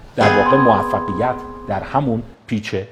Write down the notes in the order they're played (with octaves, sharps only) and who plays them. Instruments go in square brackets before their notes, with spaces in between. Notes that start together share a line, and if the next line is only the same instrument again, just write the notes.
[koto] B3 C4 G#4
[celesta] C6 G#6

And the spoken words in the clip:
در واقع موفقیت در همون پیچ